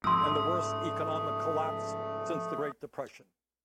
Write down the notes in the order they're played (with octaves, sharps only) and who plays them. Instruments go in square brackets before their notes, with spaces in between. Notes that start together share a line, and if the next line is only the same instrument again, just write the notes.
[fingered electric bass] G#2 F3 [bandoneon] A3 [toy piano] C6 E6 [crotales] D#6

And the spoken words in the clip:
and the worst economic collapse since the Great Depression.